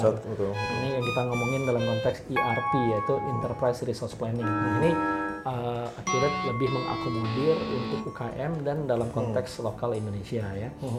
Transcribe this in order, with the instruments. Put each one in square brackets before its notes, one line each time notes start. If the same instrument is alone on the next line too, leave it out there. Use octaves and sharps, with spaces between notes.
[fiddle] B4 G#5
D#6
D6
C5
[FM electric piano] G#5 C#6
[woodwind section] G2 D#4 G#5 E6
[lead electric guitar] F#3 F#4 [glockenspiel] C#6 C7
[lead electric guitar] E4
A3 C#4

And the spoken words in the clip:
Betul, betul. Ini yang kita ngomongin dalam konteks ERP yaitu Enterprise Resource Planning. Nah ini uh, Accurate lebih mengakomodir untuk UKM dan dalam konteks lokal Indonesia ya.